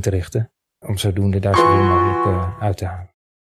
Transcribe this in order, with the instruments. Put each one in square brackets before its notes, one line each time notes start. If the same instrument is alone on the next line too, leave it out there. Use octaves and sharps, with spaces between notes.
[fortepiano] E3 C6 C#6 [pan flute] F4 [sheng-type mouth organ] F#4